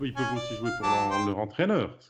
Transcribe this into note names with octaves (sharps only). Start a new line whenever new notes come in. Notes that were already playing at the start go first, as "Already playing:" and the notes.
C#4 G#5
D5
F5
F#3 A5 D6
C5 G5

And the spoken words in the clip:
Ils peuvent aussi jouer pour leur, entraîneur.